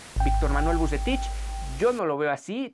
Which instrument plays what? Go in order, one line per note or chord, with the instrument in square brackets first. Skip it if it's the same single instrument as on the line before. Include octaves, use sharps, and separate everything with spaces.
[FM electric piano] G#1 G5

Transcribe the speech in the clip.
Víctor Manuel Bucetich. Yo no lo veo así.